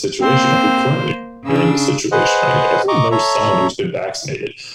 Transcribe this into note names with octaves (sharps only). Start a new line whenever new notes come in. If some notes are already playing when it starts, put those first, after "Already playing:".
A#3 C4 C5
C#3 C#4 D4 E6
G#4 B4 C5 D#5 F#5
D#5 A#5 C#6 D6
A4 C#5 E5 A#5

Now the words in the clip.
situation or who currently are in the situation, right? Everyone knows someone who's been vaccinated.